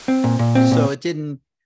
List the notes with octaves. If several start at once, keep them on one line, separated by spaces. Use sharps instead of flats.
C4
A#2
A#2
C4
A#2